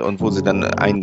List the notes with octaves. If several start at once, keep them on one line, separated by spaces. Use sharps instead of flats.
F#2 C#3
F#1
C#3